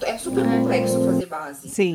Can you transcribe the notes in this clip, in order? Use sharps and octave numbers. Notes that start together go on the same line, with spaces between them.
A#2 G3 A3 C4
F3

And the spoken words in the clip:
É super complexo fazer base, Sim.